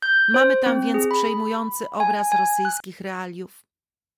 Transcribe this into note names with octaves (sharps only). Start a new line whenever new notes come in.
G6
C5
C4
G#4
B5
G#5
G#5
F#6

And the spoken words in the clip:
Mamy tam więc przejmujący obraz rosyjskich realiów.